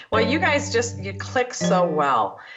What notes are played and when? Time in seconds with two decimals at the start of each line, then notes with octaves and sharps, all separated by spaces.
0.13 G2 F#3 D4 C5 C#5
1.61 F3 G4 D5 D#5